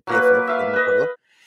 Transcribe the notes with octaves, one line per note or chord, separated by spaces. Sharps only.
F#3 A#3 B4
E5 F5
B4 D#5